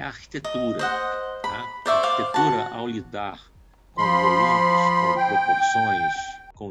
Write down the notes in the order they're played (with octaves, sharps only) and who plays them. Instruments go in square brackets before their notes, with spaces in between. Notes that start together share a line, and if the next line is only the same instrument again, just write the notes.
[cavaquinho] D#5
C5 D#5 F#5
B5
C5 D5 E5 C#6
C5 D5 F5 D6
F#4 A5
[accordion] F3 B5 C6
G5